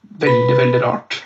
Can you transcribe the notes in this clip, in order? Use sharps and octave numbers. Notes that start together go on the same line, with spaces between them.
B4 B5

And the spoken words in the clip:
veldig, veldig rart.